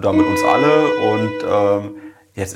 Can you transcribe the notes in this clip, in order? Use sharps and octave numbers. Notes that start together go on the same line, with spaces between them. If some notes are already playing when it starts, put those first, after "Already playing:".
D#4 B4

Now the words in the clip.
damit uns alle. Und ähm, jetzt